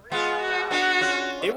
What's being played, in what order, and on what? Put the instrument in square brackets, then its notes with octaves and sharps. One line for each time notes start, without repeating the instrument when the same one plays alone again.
[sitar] G#3 B3 [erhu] F4
[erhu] F#4
[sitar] B3 D4 [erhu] F#4
[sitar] C#4 F4